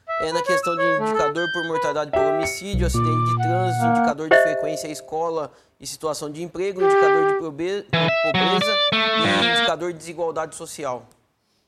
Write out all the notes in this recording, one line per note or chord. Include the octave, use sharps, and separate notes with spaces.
E5
B4
C#5
E6
C#5
A3
A4
G6
B4
G4 E5
C#7
B1
A#2 D6
F#5
A#3
G4 C5 D#5 E5
G4
E3
E5
F#3
D5
A3
G2
A#3